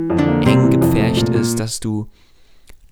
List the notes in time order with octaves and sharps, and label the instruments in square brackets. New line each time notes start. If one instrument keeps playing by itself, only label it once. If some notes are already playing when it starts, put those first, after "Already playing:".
Already playing: [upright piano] E3
F2
[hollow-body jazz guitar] D3 D4
[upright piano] A#3
[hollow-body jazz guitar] C3 C4 [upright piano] G3
[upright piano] E3
F2
A3
A#2
A#2